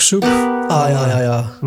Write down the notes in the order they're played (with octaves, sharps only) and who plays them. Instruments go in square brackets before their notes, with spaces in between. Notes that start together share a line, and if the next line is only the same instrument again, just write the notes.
[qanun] B3 G4 A#4 B4